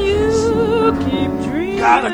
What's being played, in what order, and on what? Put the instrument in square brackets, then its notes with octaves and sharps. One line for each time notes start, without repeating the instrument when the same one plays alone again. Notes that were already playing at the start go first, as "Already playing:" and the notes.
[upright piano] F#2
D3 F#3
F#2
D3 F#3
D2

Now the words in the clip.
you keep dreaming. Gotta